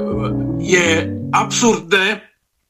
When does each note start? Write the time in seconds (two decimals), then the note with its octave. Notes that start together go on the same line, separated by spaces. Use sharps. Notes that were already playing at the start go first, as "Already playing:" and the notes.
Already playing: G#3 C#5
0.11 B1
0.30 C#4
0.48 E3
0.66 G3
0.85 G2
1.03 A#3
1.22 C#3
1.40 G3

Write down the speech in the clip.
je absurdné,